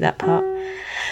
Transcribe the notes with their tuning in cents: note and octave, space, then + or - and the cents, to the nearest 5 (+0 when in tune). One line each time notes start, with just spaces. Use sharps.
F#4 +45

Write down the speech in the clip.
that part.